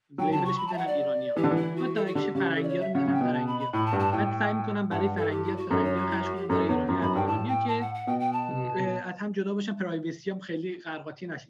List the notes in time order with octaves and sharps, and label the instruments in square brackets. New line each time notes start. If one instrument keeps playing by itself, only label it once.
[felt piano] F#3 [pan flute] G5
[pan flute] A5
C#6
B5
A5
E5
F#5
D5
[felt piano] E3 [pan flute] G4
[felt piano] D3
[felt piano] E3 [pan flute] E4
[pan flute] F#4
A4
F#4
[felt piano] D3 [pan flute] G4
[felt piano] C#3 [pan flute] G4
[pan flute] A4
D5
C#5
E5
[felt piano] C#3 [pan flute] F#5
[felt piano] C#3
[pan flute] G5
[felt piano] B2
[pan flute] A5
B5
B5
[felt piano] A2 [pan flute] B5
[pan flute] A5
[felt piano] G2
[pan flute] A5
[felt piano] A2 [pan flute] G5
[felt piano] G2 [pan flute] F#5
[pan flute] A4
G4
E4
F#4
[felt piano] F#2 [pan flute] A4
[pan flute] C#5
F#4
E4
F#4
G4
[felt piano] F#2 [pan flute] A4
[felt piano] E2 [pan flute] C#5
[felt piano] F#2
[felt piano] F#2 [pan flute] B5
[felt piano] G2 [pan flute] G5
[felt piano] A2 [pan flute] A5
[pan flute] G5
A5
F#5
F#5
[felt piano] B2 [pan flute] G5
[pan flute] G5
A5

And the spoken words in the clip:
label ش می‌زنم ایرانیا. بعد تراکنش فرنگی ها رو می‌زنم فرنگی ها بعد سعی می‌کنم برای فرنگی از فرنگی ها خرج کنم برای ایرانی ها از ایرانی ها که از هم جدا باشن privacy هم خیلی قروقاطی نشه.